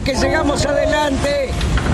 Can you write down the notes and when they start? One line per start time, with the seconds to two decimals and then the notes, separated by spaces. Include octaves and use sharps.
0.14 A3 C#4 F4 G#5
0.25 G5
0.37 F#5
0.48 F5
0.59 D#5
0.70 D5